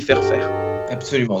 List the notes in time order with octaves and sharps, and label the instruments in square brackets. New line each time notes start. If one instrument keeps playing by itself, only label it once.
[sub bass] G2 [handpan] F#4 A#4 [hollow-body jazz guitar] G4 [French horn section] A4 D#5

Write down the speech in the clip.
faire faire. Absolument.